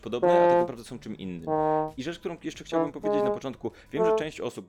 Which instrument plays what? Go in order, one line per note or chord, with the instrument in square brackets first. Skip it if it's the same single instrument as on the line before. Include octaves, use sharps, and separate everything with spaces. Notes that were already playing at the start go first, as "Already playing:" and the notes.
[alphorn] F3
D#3
E3
G#3
A3